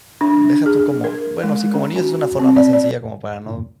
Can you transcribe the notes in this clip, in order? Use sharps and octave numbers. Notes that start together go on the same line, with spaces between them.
D4
G#4
A#4
G#3
C#4
F#4
C4
D5
D5